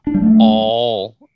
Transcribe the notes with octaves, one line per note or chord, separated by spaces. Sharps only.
D4
G3
A3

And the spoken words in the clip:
all